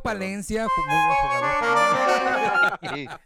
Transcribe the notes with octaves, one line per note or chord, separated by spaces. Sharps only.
C5
G#5
C#5
C#5
D4
A#3
D5
C4
F#4
C4
G#5
F6